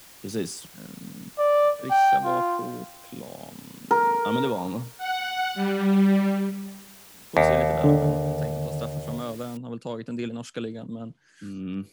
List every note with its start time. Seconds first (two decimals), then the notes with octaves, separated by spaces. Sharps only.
1.39 D5
1.90 G5
2.25 F4
3.91 A#4
4.98 F#5
5.54 G3
7.37 D#2
7.84 D3